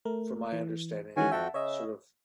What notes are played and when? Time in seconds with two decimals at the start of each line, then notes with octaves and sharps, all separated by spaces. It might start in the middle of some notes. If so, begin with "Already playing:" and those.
0.05 A3 A#4
0.52 E3
1.17 D#3 E3 G#3 C#4 F#4 G#5
1.31 F2 F#4 E5 F#5 G5 A5
1.54 C#3 C#5 D#5 E5